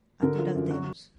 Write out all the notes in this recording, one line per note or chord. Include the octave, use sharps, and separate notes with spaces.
D3 A#4
F3
F#2
F#3 F#4